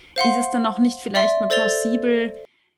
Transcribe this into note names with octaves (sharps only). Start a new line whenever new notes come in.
C5 F5 F#5 C6
D5 E5 C6
A4 C5 D5 A6 F7 G7